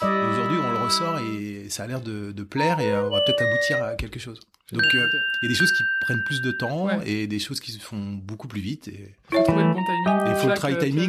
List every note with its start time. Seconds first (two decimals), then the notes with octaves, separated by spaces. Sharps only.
0.02 G3 D5 D#5 B5 E6
2.57 A#5
2.79 B4 A#5
3.11 D5 F#7
3.39 A#6
4.79 G6 F7
5.60 G6
9.32 E4 C#5 E5
9.48 E3 A3
9.78 A#5
10.06 G3 G4 D#5 G#5